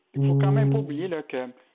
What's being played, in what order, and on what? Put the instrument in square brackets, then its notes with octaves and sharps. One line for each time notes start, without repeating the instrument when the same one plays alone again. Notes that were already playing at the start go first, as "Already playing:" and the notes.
[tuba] C#3